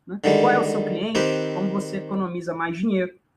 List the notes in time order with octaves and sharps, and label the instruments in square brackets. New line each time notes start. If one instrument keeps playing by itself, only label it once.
[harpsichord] D3 D#3 G3 G#3
D#3 C4 G4 B4